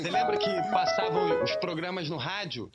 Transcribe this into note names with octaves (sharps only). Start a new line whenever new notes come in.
F#5
G#4
E5
F#5
F#5
E5
A4
G#4
B4
C#5
D#5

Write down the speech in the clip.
Você lembra que passavam os programas no rádio?